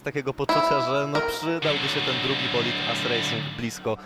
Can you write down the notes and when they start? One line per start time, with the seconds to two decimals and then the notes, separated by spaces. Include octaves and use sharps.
0.49 E4
1.15 A#4
1.63 D3 F#3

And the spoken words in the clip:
takiego poczucia, że no przydałby się ten drugi bolid As Racing blisko